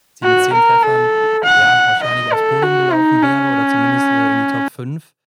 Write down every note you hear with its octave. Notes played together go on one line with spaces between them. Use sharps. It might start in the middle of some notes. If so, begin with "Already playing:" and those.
F#4
A#4
A4
F#5
D#5
A4
F#4
D#4
C#4